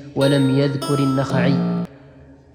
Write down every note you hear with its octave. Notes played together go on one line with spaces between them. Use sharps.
A#4
E4
A#1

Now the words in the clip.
ولم يذكر النخعي.